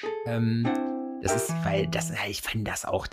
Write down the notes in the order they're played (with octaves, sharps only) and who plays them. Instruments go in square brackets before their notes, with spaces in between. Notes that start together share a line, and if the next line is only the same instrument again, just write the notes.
[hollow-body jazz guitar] G#4 A4
C4 D4 E4 C5 F#5
F4 G4 A#4 E5 G5
E3